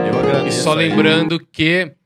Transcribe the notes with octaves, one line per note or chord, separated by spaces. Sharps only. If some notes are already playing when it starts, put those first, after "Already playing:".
Already playing: D3 F3 A#3
G4
G#4
G4
D#3 G#3 F4